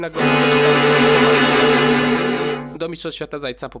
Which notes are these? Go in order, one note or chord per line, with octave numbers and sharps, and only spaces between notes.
D3 B3 C4 F4 G#4 F#5